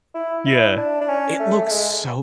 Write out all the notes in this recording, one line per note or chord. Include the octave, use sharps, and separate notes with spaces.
E4
E4
D4
D4
C#4
A3
A3
G#3